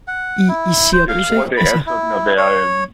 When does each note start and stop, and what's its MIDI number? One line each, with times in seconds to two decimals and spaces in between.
0.08 0.48 78
0.48 0.91 64
0.93 1.04 72
1.09 1.43 77
1.57 1.77 83
1.87 2.33 64
2.37 2.84 73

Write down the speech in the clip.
i, i Jeg cirkus, tror, ikke? det er sådan at være... Øh,